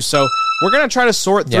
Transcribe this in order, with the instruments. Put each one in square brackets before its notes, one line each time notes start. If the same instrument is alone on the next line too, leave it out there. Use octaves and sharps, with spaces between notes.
[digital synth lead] E6